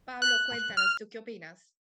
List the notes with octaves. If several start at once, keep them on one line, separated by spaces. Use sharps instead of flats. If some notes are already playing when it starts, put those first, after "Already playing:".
F#6
F6